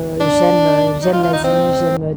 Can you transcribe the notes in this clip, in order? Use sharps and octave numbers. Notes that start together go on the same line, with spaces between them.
D4
D#4
F4
F4
D#4
C4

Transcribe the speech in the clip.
j'aime, j'aime l'Asie, j'aime.